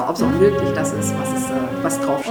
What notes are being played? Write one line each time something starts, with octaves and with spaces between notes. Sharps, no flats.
E2 C3 F3 C#4
A2 E3 G#3
G#2 D#3 F#3 C4
E2 B2 G3
A#2 F#3 C#4